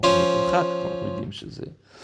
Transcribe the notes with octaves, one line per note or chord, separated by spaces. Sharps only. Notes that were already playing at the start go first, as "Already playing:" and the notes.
F3 C#4 C5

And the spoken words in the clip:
זאת אומרת, אחר כך אנחנו יודעים שזה